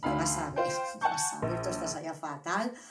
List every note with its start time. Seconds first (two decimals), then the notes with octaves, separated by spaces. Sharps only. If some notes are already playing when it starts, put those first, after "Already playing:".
0.03 D2 D#4 F5 B5
0.56 F4 C5 G5
1.01 F#5 G#5 A5 C#6 G6
1.42 A#1